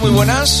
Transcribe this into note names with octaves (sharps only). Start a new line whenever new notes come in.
C3
A#3
C3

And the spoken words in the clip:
Muy buenas.